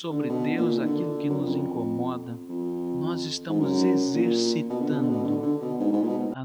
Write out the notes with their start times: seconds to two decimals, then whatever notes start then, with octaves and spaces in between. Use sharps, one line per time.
0.12 D3
0.30 B2
0.58 A#2
0.80 D#3
0.85 D3
1.30 F#2
1.40 F2
2.49 F2
3.49 G#2
3.60 F#2
4.14 A#2
4.70 B2
4.80 D3
4.89 B2
4.99 D3
5.10 B2
5.24 D3
5.43 D3
5.61 B2
5.79 G#2
5.93 G#2
6.02 A#2
6.07 B2